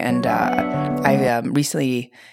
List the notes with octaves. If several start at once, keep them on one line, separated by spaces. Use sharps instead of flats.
F#3 C#5
D4 E5
B3 F#5
D4 E5
D3 C#5
B3
G#3